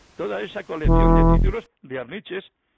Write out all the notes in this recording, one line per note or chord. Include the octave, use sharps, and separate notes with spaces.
E1 E3